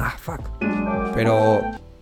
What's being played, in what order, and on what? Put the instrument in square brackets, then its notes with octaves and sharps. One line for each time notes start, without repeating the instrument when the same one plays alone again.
[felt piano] F#3 G#3 D#7 [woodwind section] D4
[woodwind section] F#2 G5 D6
[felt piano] A3 B3 [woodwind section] G5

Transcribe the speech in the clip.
ah, fuck. Pero